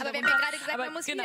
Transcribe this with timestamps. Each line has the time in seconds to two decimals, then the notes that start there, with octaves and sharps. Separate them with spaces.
0.23 F6 F#6 A#6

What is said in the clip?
Aber darunter. wir haben ja gerade gesagt, aber, man muss genau.